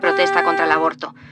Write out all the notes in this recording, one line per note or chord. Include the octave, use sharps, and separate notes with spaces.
G4